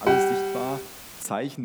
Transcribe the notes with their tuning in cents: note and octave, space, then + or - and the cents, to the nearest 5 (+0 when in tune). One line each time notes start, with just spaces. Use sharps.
G3 +0 F#5 +30